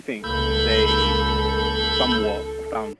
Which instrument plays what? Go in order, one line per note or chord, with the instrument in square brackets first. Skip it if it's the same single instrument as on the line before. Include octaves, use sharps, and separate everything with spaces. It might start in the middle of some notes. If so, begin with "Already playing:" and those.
[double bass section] C#2 A#3 [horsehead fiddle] A4 [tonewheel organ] B5 E6 G6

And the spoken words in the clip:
think that they somewhat found